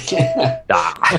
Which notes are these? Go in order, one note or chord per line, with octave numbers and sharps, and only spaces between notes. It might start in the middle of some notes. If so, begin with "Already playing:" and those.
E5
C5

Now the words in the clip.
Nah,